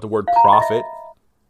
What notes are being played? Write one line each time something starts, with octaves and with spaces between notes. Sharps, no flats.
F5
A#5
B5
D#5
E5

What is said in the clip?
the word prophet